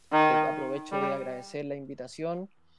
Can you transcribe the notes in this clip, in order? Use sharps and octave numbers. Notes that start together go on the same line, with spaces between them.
D#3
G3